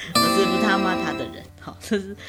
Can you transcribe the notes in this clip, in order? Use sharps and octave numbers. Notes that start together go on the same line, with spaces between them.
A#3 C4 E4 G4 D5 E6